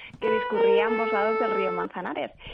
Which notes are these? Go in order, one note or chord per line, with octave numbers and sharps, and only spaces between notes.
B4
A#4
A4